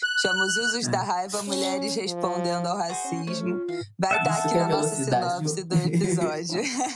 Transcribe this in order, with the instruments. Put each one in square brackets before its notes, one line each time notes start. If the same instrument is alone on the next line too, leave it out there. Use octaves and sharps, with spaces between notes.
[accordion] F#6
[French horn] C#4
F3
[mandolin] F#4 G#4 C5
[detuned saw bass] C#4
[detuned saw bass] A3 [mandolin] C#4 [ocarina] C5
[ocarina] F4
[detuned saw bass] E3 [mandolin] F5
[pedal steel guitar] E5 F#5 A5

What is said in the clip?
Chama Os Usos é. da Raiva, Mulheres Respondendo ao Racismo. Vai estar tá aqui na nossa sinopse do episódio.